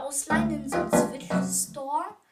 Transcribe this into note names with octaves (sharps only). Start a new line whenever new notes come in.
D2 G#2
D#2 F4 G4
B3 C#4 D4 F4 G4
F#2 C3 F#4